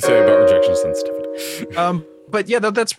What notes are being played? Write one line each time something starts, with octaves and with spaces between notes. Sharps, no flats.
D#4 F#4 A#4 C5 C#5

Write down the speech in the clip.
say about rejection sensitivity? um, but yeah, that, that's